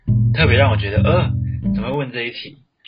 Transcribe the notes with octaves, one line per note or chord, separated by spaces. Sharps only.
G1 A#2 G#3
E2 G#2
E2 G2 B2 G3
A1 A2 G3